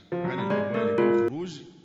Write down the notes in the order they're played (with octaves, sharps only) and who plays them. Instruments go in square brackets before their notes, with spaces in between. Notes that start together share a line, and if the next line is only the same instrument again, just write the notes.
[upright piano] F3
F#3
G3
[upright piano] G#3 [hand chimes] D5
[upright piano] A3 [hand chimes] A#4
[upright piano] G#3 [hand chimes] F4